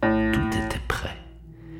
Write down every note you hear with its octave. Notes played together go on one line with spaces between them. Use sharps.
A2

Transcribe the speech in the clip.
tout était prêt.